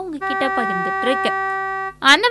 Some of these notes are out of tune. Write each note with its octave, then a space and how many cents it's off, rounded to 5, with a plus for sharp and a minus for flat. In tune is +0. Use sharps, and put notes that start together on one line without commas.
G4 -25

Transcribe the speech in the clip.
உங்ககிட்ட பகிர்ந்துட்டு இருக்கேன் அந்த